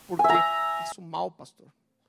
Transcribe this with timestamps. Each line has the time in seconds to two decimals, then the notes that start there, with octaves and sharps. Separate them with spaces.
0.19 G#5
0.24 E5
0.29 A#5
0.34 E5